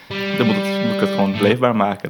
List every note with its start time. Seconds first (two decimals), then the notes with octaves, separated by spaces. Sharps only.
0.11 G3
1.34 A2